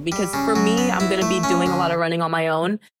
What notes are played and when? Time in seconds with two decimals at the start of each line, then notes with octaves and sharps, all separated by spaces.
0.12 G3
0.33 C#3
0.56 F#3
0.78 B3
1.00 E4
1.22 A3
1.43 C#4
1.66 D3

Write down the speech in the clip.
Because for me, I'm going to be doing a lot of running on my own.